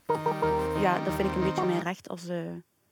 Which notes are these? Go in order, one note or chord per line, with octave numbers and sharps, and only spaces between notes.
D#3 A#4
G3 A#4
D#2 A#4
C4
D#3
G3
D#2
C4
D#3
G3 F#4